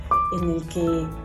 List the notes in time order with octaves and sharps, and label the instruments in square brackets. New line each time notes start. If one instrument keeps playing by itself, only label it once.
[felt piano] D6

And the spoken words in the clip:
en el que,